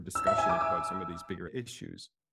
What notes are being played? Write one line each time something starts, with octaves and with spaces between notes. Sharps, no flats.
E6
E5
G#5
D6
E6